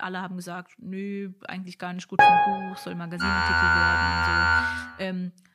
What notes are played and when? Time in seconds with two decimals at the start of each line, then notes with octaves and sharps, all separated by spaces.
2.19 G#5
3.20 E2 F6 F#6